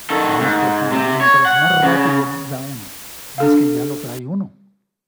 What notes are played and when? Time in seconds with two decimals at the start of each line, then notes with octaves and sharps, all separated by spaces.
0.10 D#3 A4
0.40 G#2
0.92 C3
1.21 C#5
1.45 F#5
1.83 C#3
3.38 D4 A4 F5